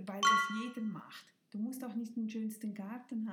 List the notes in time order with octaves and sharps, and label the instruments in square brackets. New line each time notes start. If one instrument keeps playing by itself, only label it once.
[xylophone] C#6 F6 B6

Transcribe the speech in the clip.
weil das jeder macht. Du musst auch nicht den schönsten Garten